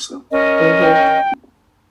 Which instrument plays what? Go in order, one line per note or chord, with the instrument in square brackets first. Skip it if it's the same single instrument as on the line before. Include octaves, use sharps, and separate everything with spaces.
[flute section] C#4 A#4 D#5
[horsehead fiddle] G5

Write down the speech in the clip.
So. Mhm.